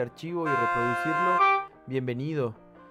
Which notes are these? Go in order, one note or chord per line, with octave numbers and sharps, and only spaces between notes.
F4 C5
G4 D6